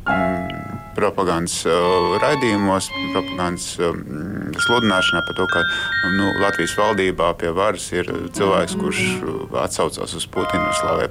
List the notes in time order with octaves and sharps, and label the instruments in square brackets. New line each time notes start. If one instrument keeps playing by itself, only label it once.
[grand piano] E5 F5 G#5 F6
[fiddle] A5 C#6
C#4 C6
[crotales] F6
G6
A#6
[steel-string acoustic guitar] C4
F3 F#3 A#3 C#4 D#4 E4
F#3 G#3
B2 D3 F#3 D#4 F#4
G4
[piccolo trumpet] D#5 [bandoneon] F5 C6